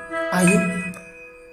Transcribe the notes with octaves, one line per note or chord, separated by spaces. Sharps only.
E4
B4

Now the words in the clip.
Ayub?